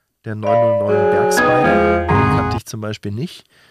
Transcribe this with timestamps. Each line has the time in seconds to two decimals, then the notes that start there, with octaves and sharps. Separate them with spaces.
0.43 D5 F5 B5
0.88 F#3 G#4
1.37 B3 D#4 G5 D#6 G#6
1.63 E2 F3 G#3
2.09 G#1 A2 G#4 F#5 A#5 C6